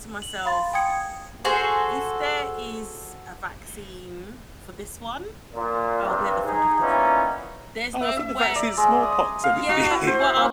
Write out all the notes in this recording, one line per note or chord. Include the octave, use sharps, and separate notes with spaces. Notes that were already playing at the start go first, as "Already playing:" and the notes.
F#7
F5 B5 C6 A6
G5 G#5 D#6 G#6 C#7
F#4 G#4 A4 C5
A#2
G2 C3
D#4 G#4
A#2 E3 A#3 B3 C#4 D#4
E5
E5
A#5
D5
G#3
D#6
F5
F#4
E4
C5
E5
A#3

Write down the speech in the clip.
to myself, if there is a vaccine for this one, I'll be at the front of the queue. There's Oh, no I think the way. vaccine's smallpox. isn't yeah, well, I'll